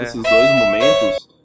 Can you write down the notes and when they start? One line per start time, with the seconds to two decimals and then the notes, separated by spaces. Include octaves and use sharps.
0.24 E5
0.80 C#5